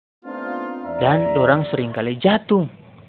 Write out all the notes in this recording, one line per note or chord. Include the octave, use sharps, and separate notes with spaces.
A3 B3 C4 D4 D#4 F4
E2 D5 E5 A#5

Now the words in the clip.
dan dorang sering kali jatuh